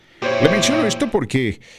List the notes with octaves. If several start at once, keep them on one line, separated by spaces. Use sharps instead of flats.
A#2 E4 G4 C5 C#5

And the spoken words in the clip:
Le menciono esto porque